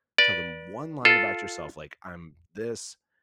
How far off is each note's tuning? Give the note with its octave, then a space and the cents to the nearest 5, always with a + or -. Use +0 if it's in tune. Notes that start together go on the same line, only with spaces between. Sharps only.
B4 -30 D5 +0
F4 +0 A4 +0